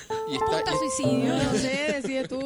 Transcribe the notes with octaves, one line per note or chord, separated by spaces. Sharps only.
A4 A5
C6
A4 A5
A5
C5 C6
C3 A3 C4 D5